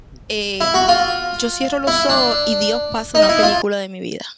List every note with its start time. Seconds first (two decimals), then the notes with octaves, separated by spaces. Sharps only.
0.61 E4
0.74 F#4
0.88 F4
1.87 E4
2.09 D4
3.15 D#4
3.29 E4
3.43 F4